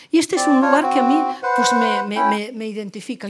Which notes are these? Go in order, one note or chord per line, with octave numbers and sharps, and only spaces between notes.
C4 D5
D4 F4 C#5
C4 F#4
B4 C5 F#5
C#4 E4 G5